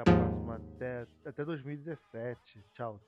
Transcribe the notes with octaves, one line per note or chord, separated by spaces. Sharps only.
D#2 G#2 F3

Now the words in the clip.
a próxima. Até, até 2017. Tchau,